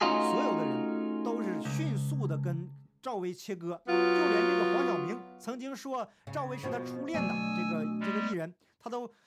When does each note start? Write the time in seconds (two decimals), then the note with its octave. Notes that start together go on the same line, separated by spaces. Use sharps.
0.01 A3 C#4 D#4 F4 F#4 G#4
1.65 C#2
3.87 F#3 B3 F4
6.27 C#3
6.63 B2 F3 B3
7.14 B2 F#3 A3 D4 G#5 E6
8.00 G3 G#3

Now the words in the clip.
所有的人。都是迅速的跟赵薇切割，就连这个黄晓明曾经说赵薇是他初恋的这个这个艺人，他都